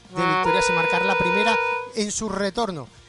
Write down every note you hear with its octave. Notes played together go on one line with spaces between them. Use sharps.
F#3
A#4 B4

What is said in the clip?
de victorias y marcar la primera en su retorno